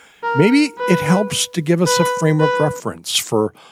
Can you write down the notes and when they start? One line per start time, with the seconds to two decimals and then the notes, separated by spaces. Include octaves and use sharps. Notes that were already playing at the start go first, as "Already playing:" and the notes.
0.23 A#4
0.78 B4
1.86 B4
2.40 B4